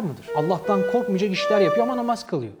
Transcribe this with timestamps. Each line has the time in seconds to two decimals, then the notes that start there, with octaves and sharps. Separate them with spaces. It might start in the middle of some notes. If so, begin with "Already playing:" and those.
0.28 A#4
0.65 B4
1.37 D5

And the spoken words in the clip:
mıdır? Allah'tan korkmayacak işler yapıyor ama namaz kılıyor.